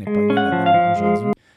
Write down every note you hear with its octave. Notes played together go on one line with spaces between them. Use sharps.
G#3
C#4
F#5
F3
F5
F3
G#3